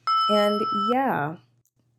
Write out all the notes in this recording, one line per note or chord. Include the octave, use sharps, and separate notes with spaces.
E6